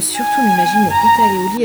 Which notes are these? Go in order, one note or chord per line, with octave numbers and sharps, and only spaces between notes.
G#5
A#5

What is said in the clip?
surtout m'imaginer étalée au lit